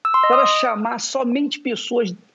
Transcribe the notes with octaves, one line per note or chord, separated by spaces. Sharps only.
E6
C6
D#5
D#6